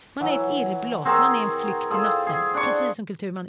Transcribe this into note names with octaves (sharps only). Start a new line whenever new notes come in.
E3 F#3
C4 F#4 G#4 A#4
F4 G#4 A4
G#4
D4 C#6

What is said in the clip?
Man är ett irrbloss, man är en flykt i natten. Precis som kulturman.